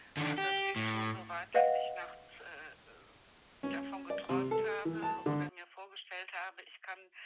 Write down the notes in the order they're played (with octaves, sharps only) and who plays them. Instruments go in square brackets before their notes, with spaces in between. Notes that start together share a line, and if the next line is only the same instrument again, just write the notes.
[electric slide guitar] D3 D#3 D4
G4
A2
[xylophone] B4 D#5 F5 F#5
[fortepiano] C#4
D5
C3
A4
E3
A5
D3